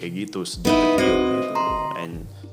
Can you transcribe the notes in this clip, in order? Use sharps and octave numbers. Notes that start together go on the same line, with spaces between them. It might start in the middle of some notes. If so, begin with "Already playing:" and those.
B3 D#4 E4
C4 F#4 C5 D#5
A#5 C6